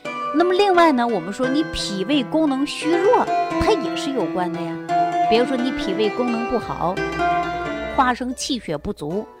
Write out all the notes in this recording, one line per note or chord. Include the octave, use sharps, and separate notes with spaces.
B3 D5
B3
B3
B3
E3 C5
E3
E3
C4
D3 B4
G4
A4
C4
F4
F3 E4
F3
E3
E3
E3 F4
F4
E3
D4
C4 D4
E4
D3
G4
C4 G4
C4
E3 G4
G4
F4
E3
F4
A3 D4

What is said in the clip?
那么另外呢，我们说你脾胃功能虚弱，它也是有关的呀。比如说你脾胃功能不好，化生气血不足，